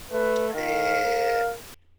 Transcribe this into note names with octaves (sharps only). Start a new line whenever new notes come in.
A3 B4
D#3 F5
A#4